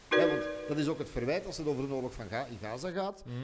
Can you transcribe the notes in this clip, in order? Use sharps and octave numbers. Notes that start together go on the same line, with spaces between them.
D#4 F#4 A#4 B4 D5